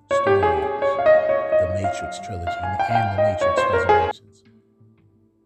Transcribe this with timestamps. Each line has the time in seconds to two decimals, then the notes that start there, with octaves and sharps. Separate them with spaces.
0.11 C#5
0.27 G4
0.43 G#4
0.82 C#5
0.99 F5
1.06 D#5
1.29 C#5
1.52 D#5
1.84 F5
2.47 F5
2.63 G#5
2.79 G5
2.90 F5
2.95 G5
3.18 D#5
3.41 C#5
3.57 C5
3.73 A#4
3.89 G#4